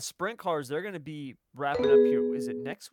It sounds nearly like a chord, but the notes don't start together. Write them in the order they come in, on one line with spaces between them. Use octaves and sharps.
B4 B3 G#4